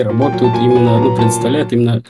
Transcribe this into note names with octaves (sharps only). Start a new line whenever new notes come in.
A#2
G5
F#3
A5
A#2 G#5
B3 G#5
A#5
F#3 A5
A#5
A#2 A5
F#3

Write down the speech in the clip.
работают именно, ну, предоставляют именно